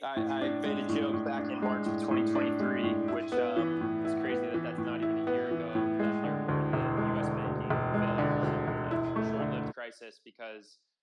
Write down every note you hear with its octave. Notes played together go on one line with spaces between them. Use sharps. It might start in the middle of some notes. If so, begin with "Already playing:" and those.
A2
D4
G#3
A2
A2
D4
G#3
A2
A2
D4
G#3
A2
E4
B3
E3
A2
E4
B3
E3
A2
E4
B3
E3
A2
G#3
D3
D2
E1
G#3
D3
D2
E1
G#3
D3
D2
E1
E4
A3
D3